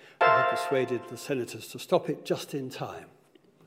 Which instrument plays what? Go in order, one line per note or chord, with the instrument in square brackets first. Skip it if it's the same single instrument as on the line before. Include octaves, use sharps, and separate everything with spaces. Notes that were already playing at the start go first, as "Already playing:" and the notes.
[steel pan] A#4 C5 E5 F5 A5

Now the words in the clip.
and he persuaded the senators to stop it just in time.